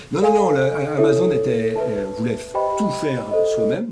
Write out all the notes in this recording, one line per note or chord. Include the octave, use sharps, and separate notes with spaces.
A4 D5 F5 G#5
E4 A4 C#5 E5
B4 E5 A5
G4 C5 D#5 G5 B5
A4 C5 D#5